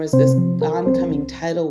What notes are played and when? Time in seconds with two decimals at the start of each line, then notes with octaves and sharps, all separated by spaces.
0.13 C3 C4 C5
0.38 F3
0.62 F3 A#4
0.86 C2 C4 C5
1.11 C2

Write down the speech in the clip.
was this oncoming tidal